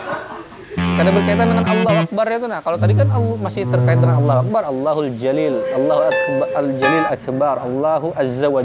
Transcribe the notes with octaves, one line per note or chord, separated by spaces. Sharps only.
F2
F#3
E3
G#2
B2
C5
A5
G#4 D5 G#5